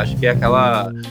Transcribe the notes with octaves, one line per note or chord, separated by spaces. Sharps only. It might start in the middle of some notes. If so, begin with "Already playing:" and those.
Already playing: E3
C3
G3